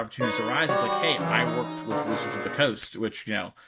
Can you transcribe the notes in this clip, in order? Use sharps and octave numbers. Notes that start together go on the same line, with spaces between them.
D#4 B4 C#5
G3 F#4 C#5
F#2 C#3 E3
D#4
B2 D3 A#3
A#2 C#3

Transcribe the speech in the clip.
opportunities arise, it's like, hey, I worked with Wizards of the Coast, which you know,